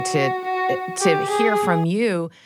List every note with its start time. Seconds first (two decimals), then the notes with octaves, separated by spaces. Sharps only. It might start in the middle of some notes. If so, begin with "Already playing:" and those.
Already playing: F#4
0.44 F#4
1.01 G4
1.30 G#4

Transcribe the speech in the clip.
to to hear from you